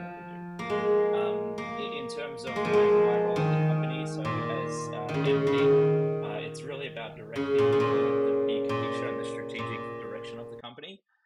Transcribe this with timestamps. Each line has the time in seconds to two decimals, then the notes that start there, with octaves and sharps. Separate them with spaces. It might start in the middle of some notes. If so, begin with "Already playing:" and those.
Already playing: F3
0.59 A#3
0.70 G#3
1.58 A#3
2.47 A#3
2.56 G#3
2.65 F3
2.73 G#3
3.36 D#3
4.25 A#2
5.09 D#3
5.14 C#3
5.25 C#3
5.47 C#3
5.58 D#3
7.36 C#3
7.58 A#2
7.72 C#3
7.80 A#2
8.69 A#2
9.58 A#2